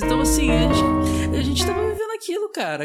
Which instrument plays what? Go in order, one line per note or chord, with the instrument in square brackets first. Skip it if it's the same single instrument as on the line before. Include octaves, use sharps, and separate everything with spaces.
[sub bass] F#1 [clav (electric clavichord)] D#4 A#4 C5
[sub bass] A1
[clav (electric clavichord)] D#3 D4 E4
[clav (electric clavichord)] G1 D#4 C#5 [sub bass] E2
[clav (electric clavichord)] F4 F#4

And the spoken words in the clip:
É. Então, assim, a gente e a gente tava vivendo aquilo, cara.